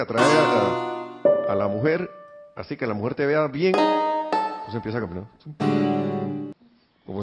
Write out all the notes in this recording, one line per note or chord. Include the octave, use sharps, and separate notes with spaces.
B2 D4 D#4 F4 F#4
D5
D#4 G#4
A4
A2 D3 G3 G#3 D4 F#4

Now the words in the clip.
atraer a, la mujer, así que la mujer te vea bien, entonces empieza a caminar. Como